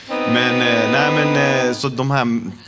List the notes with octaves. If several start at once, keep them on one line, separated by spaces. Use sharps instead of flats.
B3 C4 D#4